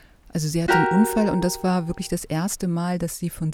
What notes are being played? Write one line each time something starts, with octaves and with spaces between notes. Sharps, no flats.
F#4 G4 A#4 A#5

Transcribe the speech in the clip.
Also sie hatte einen Unfall und das war wirklich das erste Mal, dass sie von